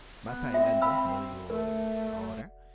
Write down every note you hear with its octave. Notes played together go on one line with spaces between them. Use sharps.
B3
C4 F4 E5
F5 B5 E6
A3 A#4